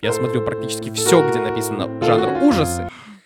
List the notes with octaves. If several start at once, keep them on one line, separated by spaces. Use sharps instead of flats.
A#4
A2 A4 C5
A3
A2
A2
A4
A2 F#4 A#4
A2
A2
C4
D#3 F4 A4
F#4
C#4
F4
F2 F4